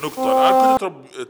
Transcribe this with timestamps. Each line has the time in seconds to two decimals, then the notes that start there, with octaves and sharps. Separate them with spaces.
0.18 C4